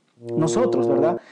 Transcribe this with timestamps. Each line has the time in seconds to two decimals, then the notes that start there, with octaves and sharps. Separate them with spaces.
0.19 A#2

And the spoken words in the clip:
nosotros, ¿verdad?